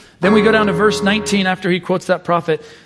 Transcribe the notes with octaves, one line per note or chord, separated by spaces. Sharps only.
E1 F#2 G#4 C#6 G#6